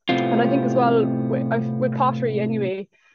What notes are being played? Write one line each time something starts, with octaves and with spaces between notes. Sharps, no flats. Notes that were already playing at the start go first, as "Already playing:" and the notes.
A2 C3 B3 C4 F4